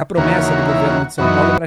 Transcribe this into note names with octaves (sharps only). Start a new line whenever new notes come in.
D#2 C#3 E3 A#3 F#4
F#4
E4
F#4
F#2 E3 B3 D#4 F#4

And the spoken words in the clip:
a promessa do governo de São Paulo para